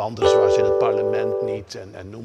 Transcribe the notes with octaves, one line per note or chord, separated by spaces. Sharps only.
G4 A4 B4 D5